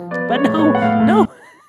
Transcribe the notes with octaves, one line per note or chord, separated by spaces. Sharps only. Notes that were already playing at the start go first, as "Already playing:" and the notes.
Already playing: F3
B3 D5
G#3
C#5
A2
C#5
B3
F#5
A2 F5
A2